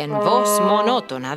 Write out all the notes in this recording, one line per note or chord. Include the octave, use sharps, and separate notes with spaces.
G#3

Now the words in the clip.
en voz monótona